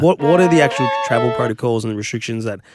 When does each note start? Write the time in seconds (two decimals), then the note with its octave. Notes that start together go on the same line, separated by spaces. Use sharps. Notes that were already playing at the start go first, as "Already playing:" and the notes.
0.19 A#3 A#4
0.71 C#5 A5
1.11 A4 E5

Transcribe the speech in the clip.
what what are the actual travel protocols and restrictions that,